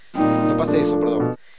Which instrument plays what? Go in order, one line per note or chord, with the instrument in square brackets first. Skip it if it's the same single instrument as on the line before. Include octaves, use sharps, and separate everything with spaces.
[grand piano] A#2 G3 C4 [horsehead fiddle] D#4
[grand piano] F3 A3 D4
B2